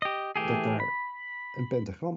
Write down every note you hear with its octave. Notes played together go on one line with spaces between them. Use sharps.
G4 D#5
E3 A3 G4 G#4
B5